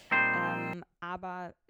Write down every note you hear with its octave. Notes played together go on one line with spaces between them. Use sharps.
A#2 G3 C4 D#4 C5